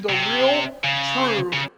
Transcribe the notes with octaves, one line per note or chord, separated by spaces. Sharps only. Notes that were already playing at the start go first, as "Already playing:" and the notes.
C3
C#3
C#3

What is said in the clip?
the real, true